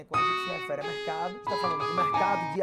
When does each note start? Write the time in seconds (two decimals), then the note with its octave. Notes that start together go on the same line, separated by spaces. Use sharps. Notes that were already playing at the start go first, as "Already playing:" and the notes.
0.14 F#4 D#6
0.81 G#4
1.47 G#4 B5
1.64 D6
1.80 G#4 D#6
1.97 D6
2.14 D#4 G#5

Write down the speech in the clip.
E quando a gente se refere a mercado, a gente está falando do mercado de